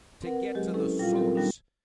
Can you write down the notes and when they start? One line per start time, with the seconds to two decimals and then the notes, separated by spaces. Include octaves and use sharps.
0.22 C4 A#4 B4 F#5
0.55 F#3 G#3 G4 G#4 D#5
0.74 C#4 E4 A4 B4
0.98 A#2 G3 F4 F5
1.14 F#3 C4 G4 A4 A#4
1.35 D#3 G3 G#3 B3 D4 D#4